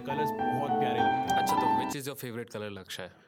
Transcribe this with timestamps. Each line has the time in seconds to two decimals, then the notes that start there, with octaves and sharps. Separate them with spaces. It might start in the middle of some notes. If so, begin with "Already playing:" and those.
Already playing: B2
0.10 A3 A5
0.39 B2 G5
0.68 A3 F#5
0.98 C3 G5
1.27 G3 G5
1.49 B5
1.57 C3 A5